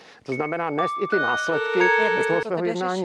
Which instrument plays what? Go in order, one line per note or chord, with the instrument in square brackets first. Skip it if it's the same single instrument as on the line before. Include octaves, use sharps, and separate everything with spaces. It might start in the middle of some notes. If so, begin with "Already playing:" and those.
[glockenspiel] C#7
D6
[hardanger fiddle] D#5 [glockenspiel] F#6
[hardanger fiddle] A4 A#4
[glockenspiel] A#5 G#6 C#7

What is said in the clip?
To znamená nést i ty následky toho svého jednání.